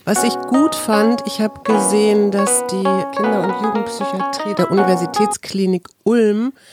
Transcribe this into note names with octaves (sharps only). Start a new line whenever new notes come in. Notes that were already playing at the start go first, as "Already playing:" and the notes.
B2 G#3 C#4 F#4 F#5
D#4 D#5
C#4 C#5
C#5
E3 A#3 B3 C#4 B4
C#5
B3 B4
C#4 C#5
C#5
B2 A#3 B3 C#4 B4
A#4
B3 B4
G#4
A#3 A#4
C#4 C#5
C#4 C#5
D#4 D#5
E4 E5
B2 F#3 A#3 C#4 F#4 F#5
G#4 G#5